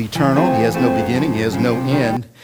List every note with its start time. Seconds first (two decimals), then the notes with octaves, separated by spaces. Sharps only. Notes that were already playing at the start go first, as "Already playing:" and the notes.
0.15 E3
0.35 A3 C4 F4 G#4
0.55 E3
0.74 A3 C4 F4 G#4
0.94 F#2
1.14 C#3 F3
1.33 F#2
1.52 C#3 F3
1.71 C3
1.91 D#3 G3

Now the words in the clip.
eternal. He has no beginning, he has no end.